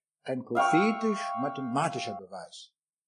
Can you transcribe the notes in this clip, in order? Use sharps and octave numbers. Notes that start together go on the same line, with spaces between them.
E5 F5 G5 C#6